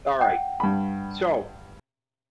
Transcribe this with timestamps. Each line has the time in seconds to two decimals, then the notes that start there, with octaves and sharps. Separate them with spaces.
0.20 F#5 G5
0.60 G2 B5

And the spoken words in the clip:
All right. So